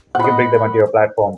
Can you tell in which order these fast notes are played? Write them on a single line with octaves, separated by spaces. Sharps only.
F#5 B5 D#5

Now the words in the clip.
you can bring them onto your platform.